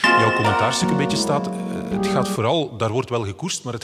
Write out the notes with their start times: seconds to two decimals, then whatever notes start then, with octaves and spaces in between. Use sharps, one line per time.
0.04 G#3 A#3 C4 F4 F#4 C6 A6 E7
0.44 A#4 D5 F#5
0.81 F#3 A#3 F#4
1.10 G#3 A#3 E4
1.91 G3 G4 G#4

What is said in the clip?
Jouw commentaarstuk een beetje staat, uh, het gaat vooral, daar wordt wel gekoerst, maar het